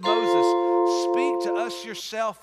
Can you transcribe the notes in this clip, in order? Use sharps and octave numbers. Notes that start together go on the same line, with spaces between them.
F4 A4 C5 F5 A#5 C6